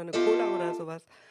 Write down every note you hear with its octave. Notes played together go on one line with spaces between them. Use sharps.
B3 F4 G4 A4 D#5 E5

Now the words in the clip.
eine Cola oder sowas.